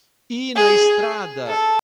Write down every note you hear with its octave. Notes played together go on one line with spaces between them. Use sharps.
G#4
A4